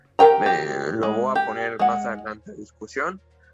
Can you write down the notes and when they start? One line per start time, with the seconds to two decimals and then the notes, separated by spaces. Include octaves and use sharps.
0.19 G4 A#4 G5 A#5
0.46 G4
1.03 G#3
1.35 G4
1.79 G#3 F#5